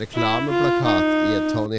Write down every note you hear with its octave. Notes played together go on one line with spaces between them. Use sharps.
E4
F4
D#4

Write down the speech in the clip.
reklameplakat i et Tony